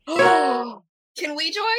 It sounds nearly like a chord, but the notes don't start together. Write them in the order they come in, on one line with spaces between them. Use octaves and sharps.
E5 C#5 A#4 F#4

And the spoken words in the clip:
Can we join?